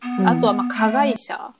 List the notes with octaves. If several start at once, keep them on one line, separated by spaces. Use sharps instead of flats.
B3
A3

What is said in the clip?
うん。あとはまあ加害者。